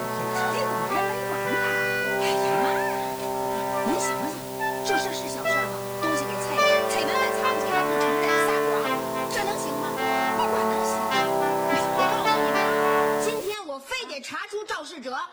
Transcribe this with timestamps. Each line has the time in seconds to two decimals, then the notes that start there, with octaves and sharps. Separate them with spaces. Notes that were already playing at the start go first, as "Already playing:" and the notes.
Already playing: B2 F#3 A3
0.33 F#5
0.89 B2 G3 G4
1.46 B4
2.03 C3 G3
3.17 C3 G3
3.73 D5
4.02 E5
4.30 C3 G3
4.58 A5
4.87 G5
5.43 B2 G3 E5
6.00 D5
6.57 A2 G3 D5
7.14 C5
7.42 C5
7.70 D3 A3 F#4
7.99 D4
8.27 E4
8.84 C3 E3 A3 C4
9.12 C4
9.97 A2 F#3 A3 C4
11.11 C3 E3 G3 C4
11.39 D4
11.68 E4
11.96 F#4
12.24 D3 F#3 A3 A4
12.53 G4
12.81 F#4